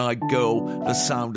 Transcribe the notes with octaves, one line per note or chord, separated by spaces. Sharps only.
D3 A5
F#3 B3 D4
E5
D3 F#5